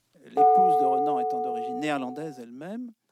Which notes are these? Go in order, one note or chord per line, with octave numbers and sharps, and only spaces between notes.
A4 F#5